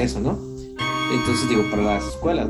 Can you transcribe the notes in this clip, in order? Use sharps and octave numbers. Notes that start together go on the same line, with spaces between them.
D#4 C#6